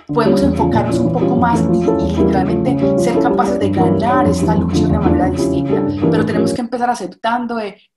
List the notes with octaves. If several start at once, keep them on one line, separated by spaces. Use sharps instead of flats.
D3
G3 C#4 F4 C#5
E2
C#3 F3
A#2
F3 C#4 E4
E3
G3 C#4 F4
F2
E3 A3 C#4
F3
C#4 E4 A4
E2
E3 G3 A#3 E4
C#3
F3 A3
C#3
G3 C#4
F3
C#4 E4 A4
G3
C#4 G4 D5
G2
E3 A#3 C#4 E4
G3
D4 G4 C#5
F2
E3 G3
F2
D3 F3 A3
E2
E3 A3 D4 F4
C#3
F3 C#4 E4 G4
C#3
G3 D4 A4
G2
E3 G3 A#3 D4
A2
F3 C#4 G4 A#4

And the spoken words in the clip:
podemos enfocarnos un poco más y, literalmente ser capaces de ganar esta lucha de una manera distinta. Pero tenemos que empezar aceptando